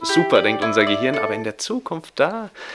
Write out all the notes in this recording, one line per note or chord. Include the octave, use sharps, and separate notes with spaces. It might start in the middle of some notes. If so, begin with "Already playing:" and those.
Already playing: E4
G4
D5
E4
D5
A4